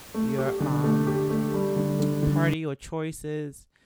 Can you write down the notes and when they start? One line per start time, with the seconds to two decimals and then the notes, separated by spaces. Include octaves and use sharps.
0.14 A3
0.38 G4
0.60 D3
0.84 A3
1.07 G4
1.30 A3
1.54 G3
1.76 D3
2.00 D3
2.23 D3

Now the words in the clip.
your um party or choices